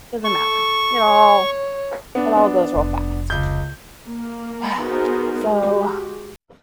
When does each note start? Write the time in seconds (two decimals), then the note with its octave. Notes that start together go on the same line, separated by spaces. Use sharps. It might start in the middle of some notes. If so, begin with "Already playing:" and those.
0.24 A4 C#6
1.07 C#5
2.15 B3 D4
2.35 B3 D4
2.76 F1
3.30 C#2 G6
4.05 A#3
4.78 B3 D#4 F#4 G#4 A#4 C5
5.48 G#3 F#4 G4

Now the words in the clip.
Doesn't matter. It all it all goes real fast. So